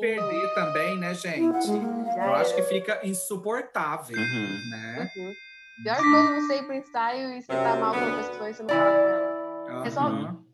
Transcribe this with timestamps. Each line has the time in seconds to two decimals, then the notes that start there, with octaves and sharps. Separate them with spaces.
0.18 D#5
1.37 E4
1.53 F#5
1.66 G#3
1.80 A#3
2.05 F5
2.20 D5
2.39 B4
2.55 C#5
4.14 G6 C7 D#7
5.99 D4 D6 A#6 B6
7.49 F#2 C3
7.92 D2 B3
8.69 E3 E4 D5